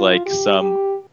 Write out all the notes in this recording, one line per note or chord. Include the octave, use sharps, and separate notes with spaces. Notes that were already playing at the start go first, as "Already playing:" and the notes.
Already playing: F4
G4
G4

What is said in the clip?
like some